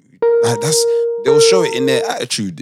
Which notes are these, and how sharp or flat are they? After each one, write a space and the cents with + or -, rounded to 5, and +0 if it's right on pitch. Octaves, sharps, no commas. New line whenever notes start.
A#4 +5
A#4 -35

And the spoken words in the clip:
like that's they'll show it in their attitude.